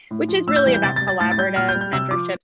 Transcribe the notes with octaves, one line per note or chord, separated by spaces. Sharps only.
A2
F3
A2 E6
G6
E3 G3
G6
C3 A6
A6
G3
A6
A2 A6
A6
G3 G6
A#2 F6
G6
G3
G6
C3 E6
F3 D6